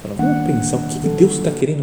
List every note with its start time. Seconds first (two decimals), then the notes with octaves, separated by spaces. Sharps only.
0.19 D#3 G3 A#3 D4 F#5
1.02 D3 A4